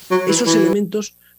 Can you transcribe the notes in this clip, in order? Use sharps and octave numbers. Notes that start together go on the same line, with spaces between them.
F#3
E3
E3